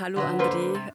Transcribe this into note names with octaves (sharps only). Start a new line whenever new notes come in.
D3 F#3 B4
D3 A#3 B4 C5
C3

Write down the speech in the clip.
Hallo, André.